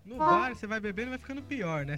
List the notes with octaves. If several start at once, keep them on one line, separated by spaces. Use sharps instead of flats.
D#4
F4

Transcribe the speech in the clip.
No bar, você vai bebendo e vai ficando pior, né?